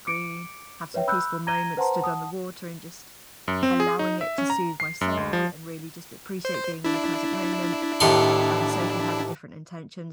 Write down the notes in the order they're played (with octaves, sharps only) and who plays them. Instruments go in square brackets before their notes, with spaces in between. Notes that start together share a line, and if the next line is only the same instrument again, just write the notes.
[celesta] D6 C#7 D7
B4 C#5 E5 G5
B5 E6 F#6 G6
A#5 G#6 A#6 D#7 G7
B4 C5 F#5 A5 A#5 C6
F#5 A5 D#6
[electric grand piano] F#2
C4
G#4
D#4
E5
C#4
A#5
C7
F#2
D2
F3
[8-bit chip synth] C5
D4 E4
[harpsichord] D#2 A2 C6